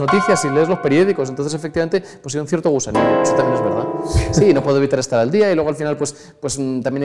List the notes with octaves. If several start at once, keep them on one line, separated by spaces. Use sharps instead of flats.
F5 F#5 C6 C#6 F6 F#6
D3 D#3 F3 G#3 C4 E4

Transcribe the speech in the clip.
noticias y lees los periódicos. Entonces, efectivamente, pues hay un cierto gusanillo. Eso también es verdad. Sí, no puedo evitar estar al día y luego al final, pues, pues mm, también